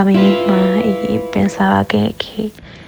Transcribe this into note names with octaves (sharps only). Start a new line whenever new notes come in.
E4 F4 B4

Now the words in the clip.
a mí misma y pensaba que, que,